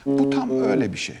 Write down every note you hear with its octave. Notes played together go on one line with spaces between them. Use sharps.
C#3
C3